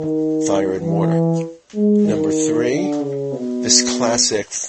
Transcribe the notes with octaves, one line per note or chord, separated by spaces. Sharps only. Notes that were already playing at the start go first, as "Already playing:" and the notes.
Already playing: D#3
E3
G#3
D#3
D3
C#3
B2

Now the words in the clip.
fire and water. Number three, this classic